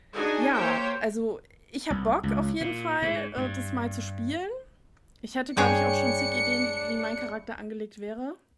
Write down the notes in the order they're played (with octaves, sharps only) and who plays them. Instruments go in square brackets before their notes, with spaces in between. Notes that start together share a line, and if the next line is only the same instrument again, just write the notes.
[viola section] D4 D#4 F#4 G#4 G#5
A#3 G4 C5 C#5 G5
[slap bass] C2
C#2
A#2
G#2
G2
[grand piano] G2 [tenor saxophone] D4 [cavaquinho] G#4 C#5 G5 [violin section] C#7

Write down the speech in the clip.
ja, also ich habe Bock auf jeden Fall, äh, das mal zu spielen. Ich hätte, glaube ich, auch schon zig Ideen, wie mein Charakter angelegt wäre.